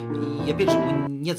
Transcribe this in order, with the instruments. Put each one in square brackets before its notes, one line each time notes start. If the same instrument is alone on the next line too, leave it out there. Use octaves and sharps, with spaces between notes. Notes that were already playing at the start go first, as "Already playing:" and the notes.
Already playing: [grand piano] A#2
D3
E2
[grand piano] B2 [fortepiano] E4